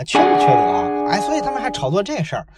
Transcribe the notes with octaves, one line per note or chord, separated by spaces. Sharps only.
D4 G#4 D5 F#5 G#5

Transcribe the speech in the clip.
缺不缺德啊？哎，所以他们还炒作这事儿。